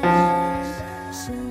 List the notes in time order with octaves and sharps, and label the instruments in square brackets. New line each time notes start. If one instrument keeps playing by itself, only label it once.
[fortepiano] F3